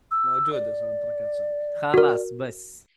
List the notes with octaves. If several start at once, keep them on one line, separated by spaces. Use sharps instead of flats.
E6
D5
F#4 A#4